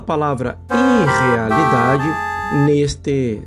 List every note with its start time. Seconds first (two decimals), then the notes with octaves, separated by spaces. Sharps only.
0.70 B3 C#4 C5
1.06 G4 A#4 C5 B5
1.50 A3 G4 E5 G5
1.99 G#4 A5